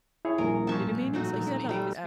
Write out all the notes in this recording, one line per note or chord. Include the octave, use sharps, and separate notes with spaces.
E4 G#4 C#5
D#1 A#1 A#4 G#5
F#2 F3 F#3 A5 C#6
A2
A3 D#4 F#4
G3 A3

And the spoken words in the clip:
Giver det mening? Så Det selvom, mening, hvis ja.